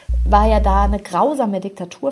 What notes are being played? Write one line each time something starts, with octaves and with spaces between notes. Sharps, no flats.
A#1